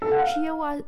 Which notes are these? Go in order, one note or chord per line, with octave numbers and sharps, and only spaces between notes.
A4
F#5
F5